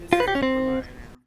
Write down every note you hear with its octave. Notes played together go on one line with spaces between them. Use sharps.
F4
B4
G4
C#4
C4